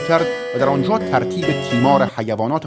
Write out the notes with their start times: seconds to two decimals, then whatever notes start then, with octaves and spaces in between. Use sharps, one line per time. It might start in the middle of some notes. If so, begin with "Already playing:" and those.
Already playing: E3 B4 D5
0.18 B3
0.59 F#2
1.01 F#2
1.42 C#3 C#5 E5
1.70 C#5 E5
1.84 G3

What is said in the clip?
کرد و در آنجا ترتیب تیمار حیوانات